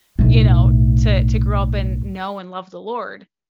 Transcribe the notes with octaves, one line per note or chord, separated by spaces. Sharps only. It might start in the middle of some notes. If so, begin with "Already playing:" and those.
B1 A2